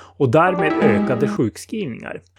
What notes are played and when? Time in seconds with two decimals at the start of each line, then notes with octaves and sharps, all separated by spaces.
0.47 D4
0.59 G3
0.70 E4
0.82 G#3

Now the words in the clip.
och därmed ökade sjukskrivningar.